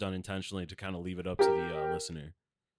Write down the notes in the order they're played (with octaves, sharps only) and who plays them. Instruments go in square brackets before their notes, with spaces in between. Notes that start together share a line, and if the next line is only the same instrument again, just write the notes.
[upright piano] G4 A#4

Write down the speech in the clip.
done intentionally to kind of leave it up to the uh, listener.